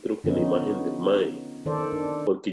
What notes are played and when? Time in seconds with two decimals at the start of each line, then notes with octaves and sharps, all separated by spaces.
0.24 D3 F3 B3 C#4 D#4
1.66 D#3 A4 C5 D5
1.92 D4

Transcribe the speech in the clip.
creo que en la imagen del mae. Porque